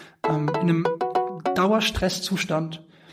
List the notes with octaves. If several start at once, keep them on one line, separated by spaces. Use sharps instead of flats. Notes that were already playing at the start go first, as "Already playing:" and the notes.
E4 A4
B4
E4 A4
B4
F#4 B4
F#4 B4
C#4 F#4